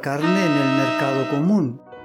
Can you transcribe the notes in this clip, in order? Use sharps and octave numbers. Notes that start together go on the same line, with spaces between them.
D#4 E5